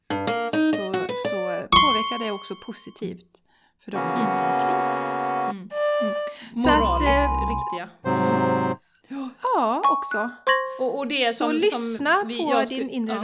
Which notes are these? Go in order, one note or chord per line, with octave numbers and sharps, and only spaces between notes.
G2
A#3
D#4
D#5
F#4
B4
D5
C6 C#6
C#3 A#3 B3 C#4 F#4
D5
C2 B5 C6
G#5
G#2 C3 F#3 C5
G#5 C#6
F#6
C5 C6 C#6 G#6 A#6 F#7